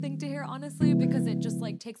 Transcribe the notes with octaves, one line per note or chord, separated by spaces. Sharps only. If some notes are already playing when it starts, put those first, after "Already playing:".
Already playing: D#3 G3 C4
C#3 F3 G#3 B3 E4